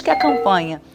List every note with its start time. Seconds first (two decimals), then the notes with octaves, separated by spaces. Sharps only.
0.12 G5
0.20 F#5
0.29 A#4